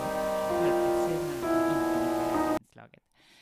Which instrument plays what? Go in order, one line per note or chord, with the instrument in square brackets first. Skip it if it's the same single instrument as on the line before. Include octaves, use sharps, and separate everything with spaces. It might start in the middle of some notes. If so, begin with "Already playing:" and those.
Already playing: [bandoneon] D#3 G3 C4 D#4 G4
[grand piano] F4
[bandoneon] A#2 F3 G#3 B3 [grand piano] E4
[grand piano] D#4